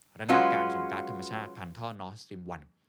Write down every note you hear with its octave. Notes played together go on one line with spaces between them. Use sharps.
F#3 G#3 C#4 F4 F#4 B4